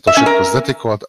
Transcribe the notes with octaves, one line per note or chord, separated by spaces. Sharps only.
E5
C#4
A#4